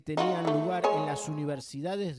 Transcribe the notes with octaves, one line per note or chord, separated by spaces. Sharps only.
D#4 F4 F#4
E3 A3
G#3 C#5 G#5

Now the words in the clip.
tenían lugar en las universidades